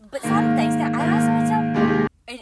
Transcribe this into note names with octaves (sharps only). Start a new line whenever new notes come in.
G#2 D#3 A#3
G#2 D#3 A#3
D#2 D#3 G#3 D#4 G4